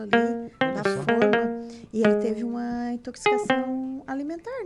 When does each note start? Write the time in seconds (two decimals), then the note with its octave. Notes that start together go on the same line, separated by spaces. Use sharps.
0.13 A#3
0.61 C4
0.85 G3
1.09 A#3
1.22 G#3
1.33 A#3
2.05 G#3
3.26 G#4
3.50 C4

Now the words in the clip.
ali Olha da só. forma e ele teve uma intoxicação alimentar,